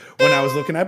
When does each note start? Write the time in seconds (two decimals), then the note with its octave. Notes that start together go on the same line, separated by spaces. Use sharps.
0.20 C5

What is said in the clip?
when I was looking at.